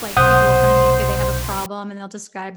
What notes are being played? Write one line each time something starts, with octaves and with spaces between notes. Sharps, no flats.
B1 C3 C5 F#5 D#6 G6